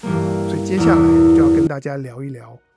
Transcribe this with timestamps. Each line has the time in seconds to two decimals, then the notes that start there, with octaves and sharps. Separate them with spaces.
0.03 G2 E3 G3 A#3
0.77 E2 E3 A#3 E4